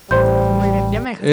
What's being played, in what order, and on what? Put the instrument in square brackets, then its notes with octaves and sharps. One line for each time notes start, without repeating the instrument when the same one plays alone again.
[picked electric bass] A1 [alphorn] G3 [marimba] C5 C6 G6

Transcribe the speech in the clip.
Muy bien, ya me dejaste...